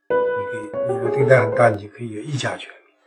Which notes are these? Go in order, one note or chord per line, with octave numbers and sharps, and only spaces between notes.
B4
C#5
G4
G#4
A4
B4
C5